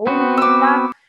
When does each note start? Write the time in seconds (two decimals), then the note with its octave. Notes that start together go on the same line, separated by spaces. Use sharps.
0.07 B3 C4 F#4
0.37 D6 E6